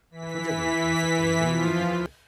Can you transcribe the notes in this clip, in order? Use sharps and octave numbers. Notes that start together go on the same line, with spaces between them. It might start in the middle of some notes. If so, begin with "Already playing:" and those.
E3 B6
F3 F4